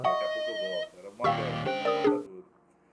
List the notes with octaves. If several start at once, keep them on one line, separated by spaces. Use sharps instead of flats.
D#5 E5 F#5 C#6 D#6
D#2 A#2 G4 F5 G5 C#6 E6 B6
D3 C#4 G4 C5 G5
A#4 D5 D#6
D4 G#4